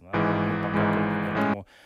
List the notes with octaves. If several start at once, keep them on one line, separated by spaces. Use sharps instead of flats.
G#1 G#2 E3 G#3
G#1 G#2 E3 G#3
A2 G#3 C#4